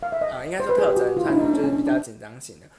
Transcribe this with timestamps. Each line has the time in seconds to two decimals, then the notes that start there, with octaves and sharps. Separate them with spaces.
0.03 F5
0.12 E5
0.21 D#5
0.60 C5
0.69 B4
0.78 G#4
0.88 G4
0.97 F#4
1.17 F4
1.26 E4
1.30 D4
1.35 D#4
1.44 D4
1.54 C#4
1.64 C#4
1.73 D4
1.86 D4